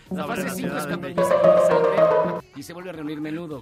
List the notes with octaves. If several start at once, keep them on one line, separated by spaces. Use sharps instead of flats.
F#3
F#3
F3
F3
F3 B4 C#5
C5 D5
F3 C#5 D#5
C5 D5
E3 A#4 C5
C5 D5
E3 C#5 D#5
C5
A4 B4
F3